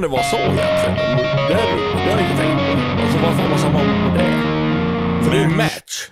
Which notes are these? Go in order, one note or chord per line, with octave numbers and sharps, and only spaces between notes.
C#3 F5
F#2
D#5
F#2
C#3 D#5
D#5
C#3
C#5
F#2
A#4
F#2 G#4
F#4
C#3
F4
C#3
D#4
F#2 C#4
B3
F#2
A#3
C#3
G#3
D#3 F#3
F2
G#3
F2
D#3 A#3
D#3
F2
F2
D#3
D#3